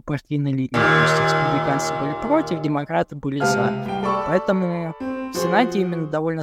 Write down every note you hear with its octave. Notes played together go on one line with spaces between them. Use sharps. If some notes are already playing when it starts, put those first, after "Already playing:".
D#2 A#2
C#2 C3 B4 F5 A5 F6
C2 G5
A4 D5 B5 C#6 E6
C4
F3 F#4 G#4 C5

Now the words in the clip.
партийной линии. То есть республиканцы были против, демократы были за. Поэтому в Сенате именно довольно